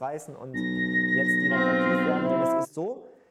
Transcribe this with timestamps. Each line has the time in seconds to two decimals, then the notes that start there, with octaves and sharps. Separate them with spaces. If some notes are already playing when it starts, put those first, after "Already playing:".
0.54 B1 A#6
1.50 C4 F4
2.21 E4